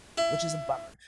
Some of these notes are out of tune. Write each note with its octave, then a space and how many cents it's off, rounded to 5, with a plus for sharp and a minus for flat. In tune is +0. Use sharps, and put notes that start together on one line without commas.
E4 +25